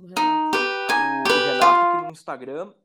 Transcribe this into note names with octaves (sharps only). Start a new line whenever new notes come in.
D#4
G4 B4
D#4 G#5
G4 B4
F4